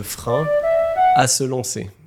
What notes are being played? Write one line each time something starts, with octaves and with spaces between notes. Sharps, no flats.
D5
E5
F#5